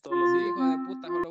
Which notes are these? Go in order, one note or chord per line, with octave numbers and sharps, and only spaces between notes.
F4
C4
F4